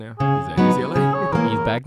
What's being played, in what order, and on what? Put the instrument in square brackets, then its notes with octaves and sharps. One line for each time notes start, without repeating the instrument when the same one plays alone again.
[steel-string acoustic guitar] C#3 [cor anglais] G#4
[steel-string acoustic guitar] F#3 B3 D#4 [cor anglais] B4
[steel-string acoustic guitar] C#3 [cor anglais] G#4
[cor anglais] C#5
[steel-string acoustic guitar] E3 A#3 [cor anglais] A#4
[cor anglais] A#4